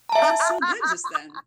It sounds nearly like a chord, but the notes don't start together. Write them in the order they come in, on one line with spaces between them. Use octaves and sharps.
A#5 A5 E5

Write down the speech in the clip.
I was so good just then.